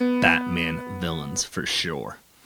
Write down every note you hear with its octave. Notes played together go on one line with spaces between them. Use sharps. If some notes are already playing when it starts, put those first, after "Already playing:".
Already playing: B3